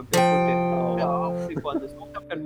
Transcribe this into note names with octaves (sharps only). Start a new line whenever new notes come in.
F3 G5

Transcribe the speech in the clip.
அப்படியே போட்டு. இப்போ அந்த சவுத் ஆப்டன்